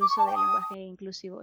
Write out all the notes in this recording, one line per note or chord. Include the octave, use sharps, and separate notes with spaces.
D6
C#6
A5
G5
D#6